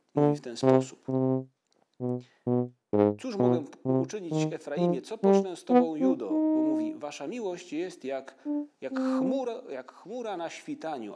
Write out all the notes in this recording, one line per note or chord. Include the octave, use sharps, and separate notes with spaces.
D3
C3
C3
B2
B2
G#2
B2
C3
D#3
F3
G3
B3
C4
D#4
D4
C4